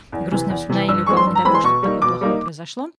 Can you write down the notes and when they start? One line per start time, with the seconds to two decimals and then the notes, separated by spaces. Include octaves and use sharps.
0.12 E2
0.31 C3 E3
0.50 E2
0.69 C3 E3
0.89 G2 E6
1.06 E3 G#3 C4 C#6
1.17 C6
1.27 G2
1.35 A#5
1.45 E3 G#3 C4 B5
1.54 C6
1.63 B2 C#6
1.83 G3 A#3 D#4
2.02 B2 D6
2.21 G3 A#3 D#4